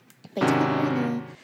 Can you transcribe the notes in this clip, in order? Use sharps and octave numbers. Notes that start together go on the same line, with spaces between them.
G#2 C3 D#3 C#4 D4 F#4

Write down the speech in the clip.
北京的话呢，